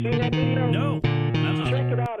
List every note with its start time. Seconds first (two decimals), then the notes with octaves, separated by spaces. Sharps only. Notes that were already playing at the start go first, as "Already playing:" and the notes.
Already playing: A#2
0.12 D3
0.22 D#3
0.32 D#3
0.42 A#2
1.04 A#2 D3
1.34 D#3
1.65 B2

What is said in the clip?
seen that video? no Uh-uh. Check it out